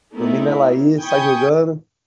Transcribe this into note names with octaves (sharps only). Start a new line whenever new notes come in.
A3 B3 C4 D#4 E4 A#4
A#3
G5 G#5 B5 C#6 D#6